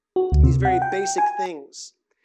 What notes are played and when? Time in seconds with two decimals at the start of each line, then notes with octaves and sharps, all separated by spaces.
0.16 F#4
0.32 D2
0.43 C3
0.65 F#5
0.82 G5
1.18 G#5